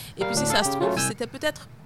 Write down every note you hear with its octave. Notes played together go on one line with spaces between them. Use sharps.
G3 A#4 F5
D2 A2 D4
A4 F5 A5
C#3 G4
F#3 A3 C#4 F4
C2 G#5 E6 G6